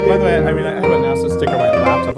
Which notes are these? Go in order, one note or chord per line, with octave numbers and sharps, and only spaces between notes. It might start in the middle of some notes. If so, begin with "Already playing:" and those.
Already playing: D2 G3 A#4
D#3
F2 A#4
F2
F5
D#5
F2 D5
C5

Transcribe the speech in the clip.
the, way, I mean, I have a NASA sticker on my laptop.